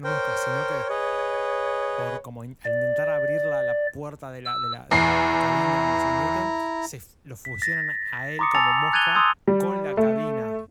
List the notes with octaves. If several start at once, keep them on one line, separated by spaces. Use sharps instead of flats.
A#4 C5 C#5 G5
G#4 B4 D#5
D5
E6
E2 E4 A#5 C7
B6
A6 A#6
A#5 C6 D6 D#6 C#7
G#5 A5 E6 A6 C#7 F7
F#6 G#6 A6 D#7 F7 G7
C6 D#6 E6 G6 G#6
G3
A3